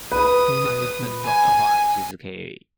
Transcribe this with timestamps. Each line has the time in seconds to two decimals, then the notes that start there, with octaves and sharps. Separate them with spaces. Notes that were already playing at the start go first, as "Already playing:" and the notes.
0.12 B4 D#6
1.24 G#5